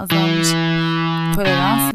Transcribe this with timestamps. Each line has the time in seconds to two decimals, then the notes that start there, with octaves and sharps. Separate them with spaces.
0.12 E3
1.47 C#3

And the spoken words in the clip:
azalmış tolerans